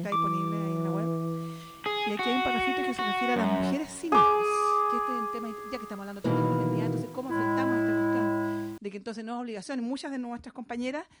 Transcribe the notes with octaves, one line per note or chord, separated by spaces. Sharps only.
E3 D6
G#4
F#4
F#4
F#2
G#4 D6
B2 D#3 E3 A#3
A2 G#3 E4